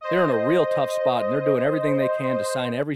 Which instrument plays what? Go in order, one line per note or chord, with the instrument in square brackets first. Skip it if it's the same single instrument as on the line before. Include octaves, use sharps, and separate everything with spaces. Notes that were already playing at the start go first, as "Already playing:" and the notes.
[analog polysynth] C5 D#5